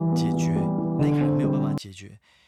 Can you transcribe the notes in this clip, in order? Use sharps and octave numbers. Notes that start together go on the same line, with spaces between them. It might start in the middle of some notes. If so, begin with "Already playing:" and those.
Already playing: E3 G3
B3
E3
G3
E3
D3
C4
G3